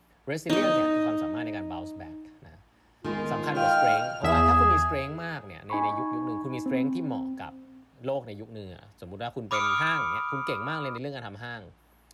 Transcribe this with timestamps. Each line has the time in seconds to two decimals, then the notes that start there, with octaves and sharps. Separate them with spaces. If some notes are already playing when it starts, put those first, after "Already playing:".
0.49 D#4 D#5
3.04 D#3 G#3 B3 F4
3.57 D#5 F5 G5 F6
4.23 E2 G#4 E5 E7
5.70 D#4 G#5 B5 C#6
6.66 C4
9.51 B5 D6 D#6 F6 C#7 D7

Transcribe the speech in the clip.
resilience เนี่ยคือความสามารถในการ bounce back นะ สำคัญกว่า strength เพราะว่าถ้าคุณมี strength มากเนี่ยในในยุคยุคหนึ่งคุณมี strength ที่เหมาะกับ โลกในยุคหนึ่งสมมุติว่าคุณเป็นห้างเงี้ยคุณเก่งมากเลยในเรื่องการทำห้าง